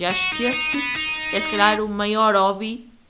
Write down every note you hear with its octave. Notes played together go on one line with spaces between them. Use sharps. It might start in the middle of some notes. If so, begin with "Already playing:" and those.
F#4
D#4
D#4
B3
D#4